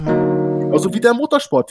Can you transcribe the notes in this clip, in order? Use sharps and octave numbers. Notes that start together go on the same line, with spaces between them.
D3 F#3 A#3 D#4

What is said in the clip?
Ja. Genauso wie der Motorsport.